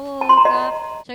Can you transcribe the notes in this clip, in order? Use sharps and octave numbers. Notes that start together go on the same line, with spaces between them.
A5
C6
A#5
D#5